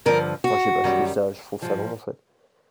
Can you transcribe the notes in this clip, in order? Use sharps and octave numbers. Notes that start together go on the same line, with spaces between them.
G2 D3 F3 A#4
F#4
F#2 D#3 G3
G#2 F3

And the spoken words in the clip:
enfin je sais pas, je trouve ça, je trouve ça vraiment chouette.